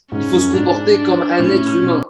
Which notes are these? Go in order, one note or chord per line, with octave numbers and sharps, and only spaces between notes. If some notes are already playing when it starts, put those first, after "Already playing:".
G#2 C#4
F#2
G#2 D4
D4
A2 C#4
B2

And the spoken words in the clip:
il faut se comporter comme un être humain.